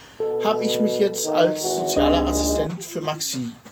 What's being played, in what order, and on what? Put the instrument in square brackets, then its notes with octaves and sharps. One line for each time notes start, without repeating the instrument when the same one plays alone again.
[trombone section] B2 [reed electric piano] A4
[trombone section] D#3
G#1 E2 F#4
[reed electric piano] C#2 D4 D#5 [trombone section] C3 D#3 G#3
[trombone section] A#1 D#2 G#3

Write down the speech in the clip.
habe ich mich jetzt als sozialer Assistent für Maxi